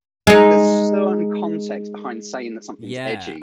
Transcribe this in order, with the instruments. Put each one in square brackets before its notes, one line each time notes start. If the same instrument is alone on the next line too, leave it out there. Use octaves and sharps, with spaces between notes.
[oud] G#3 D#4